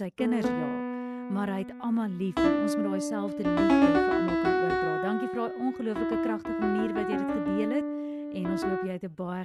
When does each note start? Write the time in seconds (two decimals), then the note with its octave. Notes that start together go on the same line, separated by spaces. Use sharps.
0.19 A3
0.44 B3
2.37 E4
2.44 D4
3.45 D4
3.57 E4
3.70 C#4
3.82 D4
3.95 F#4
4.11 E4
4.28 E4
4.45 F#4
4.70 F#4
5.96 E4
6.12 E4
6.45 E4
6.62 F#4
6.78 E4
6.95 F#4
7.12 C#4
7.28 D4
7.46 D4
8.45 E4
8.62 F#4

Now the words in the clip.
sy kinders ja maar hy het almal lief en ons moet daai selfde liefde vir almal kan oordra. Dankie vir daai ongelooflike kragtige manier wat jy dit gedeel het en ons hoop jy het 'n baie